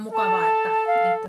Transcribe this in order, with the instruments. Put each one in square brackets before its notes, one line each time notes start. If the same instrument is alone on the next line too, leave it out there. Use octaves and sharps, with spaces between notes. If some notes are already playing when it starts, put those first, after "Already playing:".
[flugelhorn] A4 [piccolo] A5
[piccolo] F5